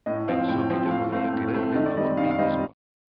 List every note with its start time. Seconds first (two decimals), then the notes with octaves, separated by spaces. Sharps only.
0.06 A2 D#5
0.28 F3 C4 F5
0.49 A2 G5
0.70 F3 C4
0.91 A2 F5
1.12 A3 C4 F5
1.33 A2
1.54 A3 C4
1.75 D#3 D#5
1.86 D5
1.97 G3 D#5
2.00 C4
2.17 D#3 F5
2.31 F5
2.38 G3 C4 D#5